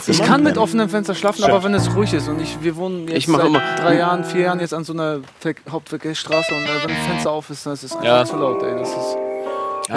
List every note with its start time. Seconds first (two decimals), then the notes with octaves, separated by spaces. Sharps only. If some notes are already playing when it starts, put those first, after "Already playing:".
0.09 E3
1.44 F5
1.77 A#1
3.54 E3 F#4 E5 G5
6.33 E5
6.50 E5
6.66 D4
6.89 D#2
7.91 E4
8.29 G3 F#4 A#4 B4
8.44 F3 D#4
8.82 C4 D#4 G4 A4
9.46 A#4 C#5 D5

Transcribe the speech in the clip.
Zimmern Ich kann mit offenem Fenster schlafen, Stimmt. aber wenn es ruhig ist und ich, wir wohnen jetzt Ich seit immer- drei Jahren, vier Jahren jetzt an so einer Ver Hauptverkehrsstraße und äh, wenn ein Fenster auf ist, dann ist es einfach Ja. zu laut, ey. Das ist Ja,